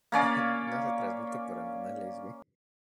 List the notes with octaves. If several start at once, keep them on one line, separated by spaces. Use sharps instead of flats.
A#3 C#4 D5 F5